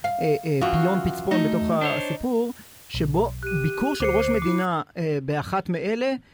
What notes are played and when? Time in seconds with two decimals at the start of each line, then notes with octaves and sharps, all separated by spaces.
0.04 F5
0.61 F#2 E3 F4 F#4
1.31 A3 D#4
1.81 D4 C5 C#5
2.94 B1
3.43 G4 F#6 D#7
4.00 D2 C5 D6 C7 C#7
4.42 E4 D6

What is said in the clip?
אה, אה, פיון פצפון בתוך הסיפור, שבו ביקור של ראש מדינה אה, באחת מאלה